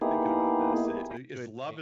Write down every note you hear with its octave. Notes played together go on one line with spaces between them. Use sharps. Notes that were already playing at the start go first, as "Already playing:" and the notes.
A#3 B3 D#4 E4 G4 G#4